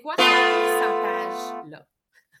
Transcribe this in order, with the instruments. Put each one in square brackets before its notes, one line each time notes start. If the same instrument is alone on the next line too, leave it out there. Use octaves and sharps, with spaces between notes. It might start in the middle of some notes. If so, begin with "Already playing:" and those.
[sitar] A3 B3 F4